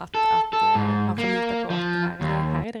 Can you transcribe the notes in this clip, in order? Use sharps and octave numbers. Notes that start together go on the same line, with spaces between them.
A4
A4
G#2
A#3
F3
D#2